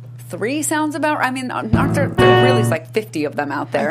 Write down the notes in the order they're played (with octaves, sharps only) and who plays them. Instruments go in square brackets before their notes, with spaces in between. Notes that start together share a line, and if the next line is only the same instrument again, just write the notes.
[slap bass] A2 E3 F#3
[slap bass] A#2 C#3 [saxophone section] F#3 D4 F#4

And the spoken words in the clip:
Three sounds about. I mean, aren't there? There Yeah. really is like fifty of them out I there.